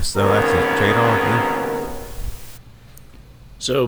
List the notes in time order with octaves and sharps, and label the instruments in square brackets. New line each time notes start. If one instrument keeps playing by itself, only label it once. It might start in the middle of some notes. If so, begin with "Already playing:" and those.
[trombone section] G#1 D#2 C#3 B3 A#4